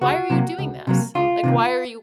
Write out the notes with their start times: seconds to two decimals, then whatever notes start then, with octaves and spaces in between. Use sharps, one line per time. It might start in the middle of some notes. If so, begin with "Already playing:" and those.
0.01 C#2 F#4
0.30 C3 F#3 A#3
0.58 C#2
0.87 C3 F#3 A#3
1.15 C#2 F4
1.44 C3 D#3 A#3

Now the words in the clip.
why are you doing this? Like why are you